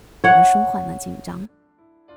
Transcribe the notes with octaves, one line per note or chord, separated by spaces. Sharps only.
C#5 F#5